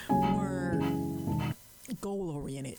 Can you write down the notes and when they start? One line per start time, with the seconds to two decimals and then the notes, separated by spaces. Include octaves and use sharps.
0.09 D#2 C#3 F#3 C#4 G#5
0.68 F#2 C#3 E3 G#3
1.27 E1 D#3 A5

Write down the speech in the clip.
were goal oriented?